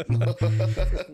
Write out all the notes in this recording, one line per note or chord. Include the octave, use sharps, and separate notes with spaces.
A#2
A2
F1